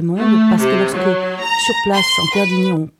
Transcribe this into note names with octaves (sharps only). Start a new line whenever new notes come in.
A3
C3
F#3
A#5
C6
B4